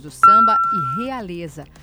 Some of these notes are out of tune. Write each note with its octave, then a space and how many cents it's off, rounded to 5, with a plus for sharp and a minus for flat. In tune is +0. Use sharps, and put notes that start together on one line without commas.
E6 +45